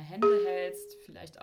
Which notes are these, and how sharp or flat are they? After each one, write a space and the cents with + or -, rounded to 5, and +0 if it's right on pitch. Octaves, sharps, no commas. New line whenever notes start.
G#4 -15